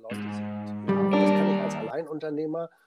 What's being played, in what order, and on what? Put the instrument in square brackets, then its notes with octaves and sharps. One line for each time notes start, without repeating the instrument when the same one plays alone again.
[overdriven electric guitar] G#2
[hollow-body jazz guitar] G3
[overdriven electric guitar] D#2 A#4 [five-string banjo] D4